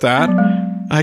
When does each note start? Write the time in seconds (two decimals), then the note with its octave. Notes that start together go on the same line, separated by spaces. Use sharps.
0.18 B3
0.28 F#3
0.38 G#3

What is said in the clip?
that. I